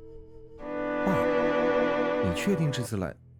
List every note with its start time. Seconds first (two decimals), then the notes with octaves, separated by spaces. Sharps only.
0.63 E3 B3 D4 F#4 B4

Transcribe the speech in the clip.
爸，你确定这次来，